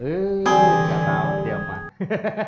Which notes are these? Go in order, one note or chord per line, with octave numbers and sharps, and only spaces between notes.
D3 E3 G3 C4 G#4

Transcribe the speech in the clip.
Eh, nggak tahu dia mah.